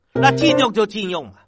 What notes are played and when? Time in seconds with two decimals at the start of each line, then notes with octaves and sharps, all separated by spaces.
0.15 C3 A#4
0.41 D5
0.48 D4 C5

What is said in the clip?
那禁用就禁用嘛。